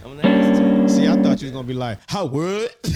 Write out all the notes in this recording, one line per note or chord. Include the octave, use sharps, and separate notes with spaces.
G3 A#3 C#4 D4